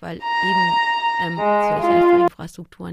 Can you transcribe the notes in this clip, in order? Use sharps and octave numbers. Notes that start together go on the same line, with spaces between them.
A#5
G#3
F4